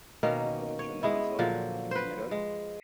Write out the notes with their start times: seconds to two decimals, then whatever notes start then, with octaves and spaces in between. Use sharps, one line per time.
0.23 B2 D#3 A#3 C#4
0.79 C#5
1.03 G#3 B3 E4
1.39 A#2 D3 F3 F#3
1.91 B4 C5
2.31 G#3